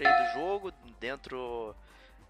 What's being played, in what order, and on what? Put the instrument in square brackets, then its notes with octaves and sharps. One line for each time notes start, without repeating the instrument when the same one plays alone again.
[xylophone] F5 F#5 E6 A6 D#7